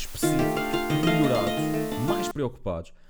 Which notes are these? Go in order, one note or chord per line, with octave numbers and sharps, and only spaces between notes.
D#3 F4
A3 G4
D4 F5
F4 F5
D#3 D#5
A3 D#5 F5
D4 D#5
F5
F4
D#5
D#3
A3
D4
F4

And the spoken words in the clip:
específicos, melhorados, mais preocupados,